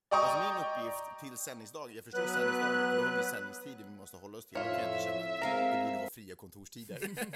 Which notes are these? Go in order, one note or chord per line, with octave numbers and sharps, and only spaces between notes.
D5 D#5 G5 A#5 C#6 D#6
F#3 B3 B4 F#6
F2 A2 F4 C#5 E5
G#3 C4 A#4 F5 G#5 A#5